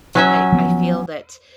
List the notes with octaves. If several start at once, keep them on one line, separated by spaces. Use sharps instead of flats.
F#3 C#4 E5
F3 B3